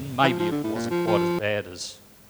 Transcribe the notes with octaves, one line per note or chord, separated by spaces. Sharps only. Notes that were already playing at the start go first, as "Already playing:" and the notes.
E3
F3
F3
D3
A2
A#2
F3
F3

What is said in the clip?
maybe it wasn't quite as bad as